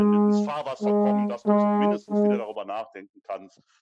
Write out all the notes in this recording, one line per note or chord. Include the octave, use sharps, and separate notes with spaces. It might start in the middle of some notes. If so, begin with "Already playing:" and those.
Already playing: G#3
G#3
G#3
G#3